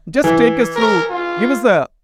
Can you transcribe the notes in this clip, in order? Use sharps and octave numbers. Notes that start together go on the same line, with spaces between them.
E3
A#4
F4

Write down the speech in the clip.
Just take us through, give us a